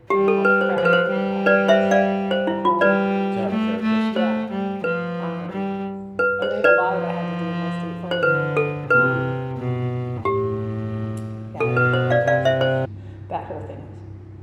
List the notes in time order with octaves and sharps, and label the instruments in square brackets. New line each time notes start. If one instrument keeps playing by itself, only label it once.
[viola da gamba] G3 [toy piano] G4
[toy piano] A4
B4
C5
[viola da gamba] F3 [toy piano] C5
[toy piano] B4
C5
[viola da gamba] G3
[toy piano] B4 D5
C5 E5
D5 F5
C5
E4
F4
[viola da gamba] G3 [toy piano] B4 D5
[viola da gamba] A3
A3
[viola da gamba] A3 [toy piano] C5
[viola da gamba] G3
[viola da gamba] F3 [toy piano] B4
[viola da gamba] G3
[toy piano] B4
C5
B4 D5
[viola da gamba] F3
[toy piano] C5
[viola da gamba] D3 [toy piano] B4
[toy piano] A4
[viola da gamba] C3 [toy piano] B4
[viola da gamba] B2
[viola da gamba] A2 [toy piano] G4
[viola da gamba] B2 [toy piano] A4
[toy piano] B4
C5
D5 F5
[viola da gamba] C3 [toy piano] D5 F5
[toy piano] C5 E5
C5